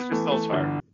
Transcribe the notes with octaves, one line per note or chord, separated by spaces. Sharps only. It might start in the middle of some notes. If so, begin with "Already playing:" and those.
Already playing: B3
E3 A3
A3
G1 D3